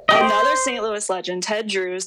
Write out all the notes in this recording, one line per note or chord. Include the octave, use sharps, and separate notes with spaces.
D#5
G4
C5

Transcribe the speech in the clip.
Another St. Louis legend, Ted Drewes.